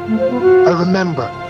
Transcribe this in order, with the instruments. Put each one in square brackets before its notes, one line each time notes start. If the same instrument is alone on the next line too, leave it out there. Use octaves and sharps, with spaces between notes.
[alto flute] A3
C5
B3
F#4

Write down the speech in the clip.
I remember,